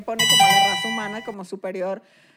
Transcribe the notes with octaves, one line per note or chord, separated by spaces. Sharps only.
B5
B5
G5
B5